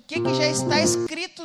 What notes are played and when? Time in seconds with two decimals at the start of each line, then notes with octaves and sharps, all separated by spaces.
0.15 A#2
0.25 C3
0.59 C3
0.66 A#2
0.75 G#2
0.83 A#2